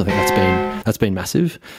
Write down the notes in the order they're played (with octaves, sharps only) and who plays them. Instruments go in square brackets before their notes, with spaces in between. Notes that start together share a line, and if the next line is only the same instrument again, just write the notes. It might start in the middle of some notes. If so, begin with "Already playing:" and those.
[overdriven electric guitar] G#3 A5 [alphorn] F#4 [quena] C5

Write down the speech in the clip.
I think that's been that's been massive.